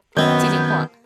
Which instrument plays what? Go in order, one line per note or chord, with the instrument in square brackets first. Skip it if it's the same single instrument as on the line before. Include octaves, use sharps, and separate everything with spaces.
[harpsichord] F#2 C4 [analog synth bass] D#3 [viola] B3 [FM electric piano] D#5 G6 G#6